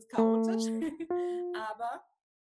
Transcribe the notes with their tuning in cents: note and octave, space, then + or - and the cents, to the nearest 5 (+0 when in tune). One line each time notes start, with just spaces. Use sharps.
A3 +35
F4 +25